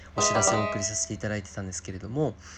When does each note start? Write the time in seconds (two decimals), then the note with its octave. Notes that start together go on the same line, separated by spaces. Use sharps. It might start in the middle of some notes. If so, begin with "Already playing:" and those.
0.17 G#3 E5
0.35 G3
0.47 G3
0.53 G#3